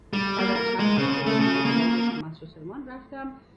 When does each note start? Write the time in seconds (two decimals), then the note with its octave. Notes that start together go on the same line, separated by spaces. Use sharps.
0.13 G3
0.39 A#3
0.56 A#4
0.80 G#3
0.98 C#3
1.27 A3
1.40 C#3
1.65 A#3